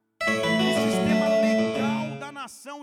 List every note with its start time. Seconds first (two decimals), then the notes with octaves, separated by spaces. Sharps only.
0.21 E5
0.27 A2 C#5
0.43 E3 B4
0.59 A3 F#4
0.76 A2 C#4
0.93 F#3
1.09 A3
1.26 A3
1.43 A3
1.59 A2
1.75 C#3